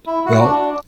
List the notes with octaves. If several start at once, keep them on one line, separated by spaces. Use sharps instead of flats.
E4
F#4
D4